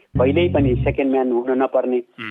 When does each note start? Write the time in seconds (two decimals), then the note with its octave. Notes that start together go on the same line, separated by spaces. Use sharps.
0.15 F#2 C#3
0.58 C2 A#2 C#3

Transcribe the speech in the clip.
कहिल्यै पनि सेकेन्ड म्यान हुन नपर्ने।